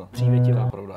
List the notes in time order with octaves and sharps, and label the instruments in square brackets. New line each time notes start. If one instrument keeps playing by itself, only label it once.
[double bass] B2